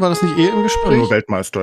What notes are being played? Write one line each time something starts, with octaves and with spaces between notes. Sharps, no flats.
G#4
A#4